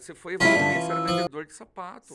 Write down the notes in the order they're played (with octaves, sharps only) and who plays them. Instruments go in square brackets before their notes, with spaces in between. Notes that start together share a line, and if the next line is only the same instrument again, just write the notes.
[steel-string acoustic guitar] F#3 G#3 E4 [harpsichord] C#4 F4 [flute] B6
[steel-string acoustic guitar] G2 D3
E3
[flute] E6
[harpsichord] F3